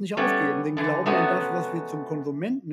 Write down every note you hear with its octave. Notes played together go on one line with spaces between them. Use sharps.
G3 A3 B3 C#4
D3 E3
C3 G#3 A3 B3 C#4 F#4